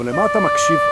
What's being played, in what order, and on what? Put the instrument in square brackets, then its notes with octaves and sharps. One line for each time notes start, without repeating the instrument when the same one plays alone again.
[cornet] D5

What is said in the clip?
למה אתה מקשיב?